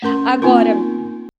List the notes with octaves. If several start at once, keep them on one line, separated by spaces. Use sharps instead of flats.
A3 C#4 A#4 C6
A#3 C4 D#4 F4 A#4